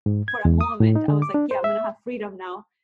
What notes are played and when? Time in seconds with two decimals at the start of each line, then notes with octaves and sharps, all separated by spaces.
0.06 G#2
0.28 G#6
0.45 E2
0.61 D#6
0.80 A2
0.96 D#4
1.08 D3
1.22 D6
1.34 D4
1.51 C5
1.64 E5